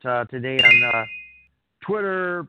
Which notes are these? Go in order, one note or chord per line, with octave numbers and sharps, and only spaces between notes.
F7
C7
D#7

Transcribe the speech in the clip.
uh, today on uh, Twitter